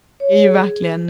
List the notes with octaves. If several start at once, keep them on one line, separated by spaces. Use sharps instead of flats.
C#5
G#4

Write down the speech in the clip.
Det är ju verkligen